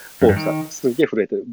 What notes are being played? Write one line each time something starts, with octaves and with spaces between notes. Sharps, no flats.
F#2
G2
D#3